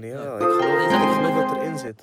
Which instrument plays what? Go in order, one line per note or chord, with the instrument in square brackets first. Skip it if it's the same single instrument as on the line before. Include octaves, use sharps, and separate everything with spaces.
[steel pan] F4 A4 [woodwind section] C5 [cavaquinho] D#6
[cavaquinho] A#4 G5
[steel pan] G#3 C4 G#4 [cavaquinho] G5 G#5 C6